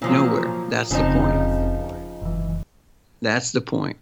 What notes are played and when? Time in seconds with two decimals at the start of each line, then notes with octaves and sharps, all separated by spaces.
0.02 A#2 F3 F#3
0.91 F1 C#3 F3 C4 D#4
2.22 F#1 E3